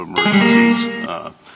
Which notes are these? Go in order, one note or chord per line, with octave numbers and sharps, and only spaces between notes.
G#4
G#3
G3
A#3